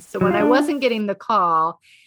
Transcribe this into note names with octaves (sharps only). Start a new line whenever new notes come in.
F#3
F4
D4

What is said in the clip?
So when I wasn't getting the call